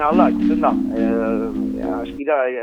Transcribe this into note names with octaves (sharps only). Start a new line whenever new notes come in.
G3 A#3 D4
G3 A#3 D4
G#3 C4 E4
G#3 C4 E4
G#3 C4 E4
G#3 C4 E4
C#4 F4 A#4 C#5